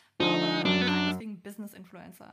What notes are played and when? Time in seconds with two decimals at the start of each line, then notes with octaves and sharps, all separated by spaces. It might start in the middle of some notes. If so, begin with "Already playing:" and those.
0.20 D3 F3 D#4
0.65 F#2 D4
0.82 B3
0.87 D4